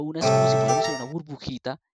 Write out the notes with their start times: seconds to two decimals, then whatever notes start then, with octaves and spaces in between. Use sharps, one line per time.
0.21 A2 C3 G3 A4 E5
0.68 G4
0.84 A#5